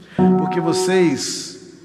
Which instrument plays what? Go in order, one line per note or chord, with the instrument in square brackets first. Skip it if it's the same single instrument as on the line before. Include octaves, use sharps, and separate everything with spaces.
[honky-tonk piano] F#3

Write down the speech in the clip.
porque vocês